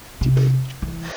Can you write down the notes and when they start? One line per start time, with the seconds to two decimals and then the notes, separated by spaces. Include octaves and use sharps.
0.21 C3
0.82 E3